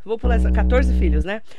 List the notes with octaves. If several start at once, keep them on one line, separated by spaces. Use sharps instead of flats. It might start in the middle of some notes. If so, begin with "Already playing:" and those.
B1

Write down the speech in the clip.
Vou pular essa. 14 filhos, né?